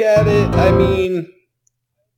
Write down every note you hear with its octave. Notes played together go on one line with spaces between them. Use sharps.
A#1 A2 D#3 C#6
A1 A#2
E2 B2 F3 B3 G4 E6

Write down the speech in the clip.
at it, I mean,